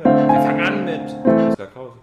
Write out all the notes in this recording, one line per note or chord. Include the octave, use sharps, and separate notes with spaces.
D3 A3 C4 F5
G#5
F5
E3 A3 C4